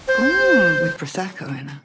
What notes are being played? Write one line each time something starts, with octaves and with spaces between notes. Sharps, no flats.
C5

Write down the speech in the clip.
Mm. With Prosecco in it.